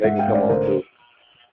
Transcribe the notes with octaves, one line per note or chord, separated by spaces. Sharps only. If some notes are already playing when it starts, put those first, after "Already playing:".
G#2 E5 F#5
F5 G5
A1
C5 D5
D3 A#4 C5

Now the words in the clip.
They can come on too.